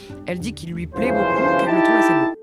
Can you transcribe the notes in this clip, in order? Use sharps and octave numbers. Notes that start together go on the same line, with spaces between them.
G1 F#2 C#3 E3 F3 C5
D#4 E4 G4 A5